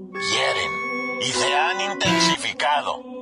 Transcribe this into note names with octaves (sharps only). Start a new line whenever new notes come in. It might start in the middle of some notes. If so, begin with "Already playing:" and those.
G4 C#6 G#6 A6
F#4 B4 B5 C6
F3 E4 B4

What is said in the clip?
hieren y se han intensificado.